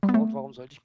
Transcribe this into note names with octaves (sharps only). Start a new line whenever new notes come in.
G3
B3
A3